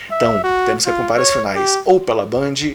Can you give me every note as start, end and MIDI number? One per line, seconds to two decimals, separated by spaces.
0.11 0.41 76
0.44 0.75 66
0.86 1.09 65
1.17 1.42 73
1.55 1.79 67